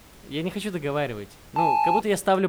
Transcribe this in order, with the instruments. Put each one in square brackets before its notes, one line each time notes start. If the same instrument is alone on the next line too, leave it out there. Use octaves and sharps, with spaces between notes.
[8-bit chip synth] G#5 A5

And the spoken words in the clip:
я не хочу договаривать, ну, как будто я ставлю